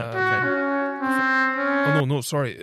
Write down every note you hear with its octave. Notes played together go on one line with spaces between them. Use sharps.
F#4
C#4
C4
C#4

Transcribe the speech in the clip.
Um, okay. I th- oh no, no, sorry.